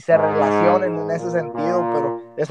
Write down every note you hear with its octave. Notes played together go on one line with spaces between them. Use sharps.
G#2
G#2
A#2
A#2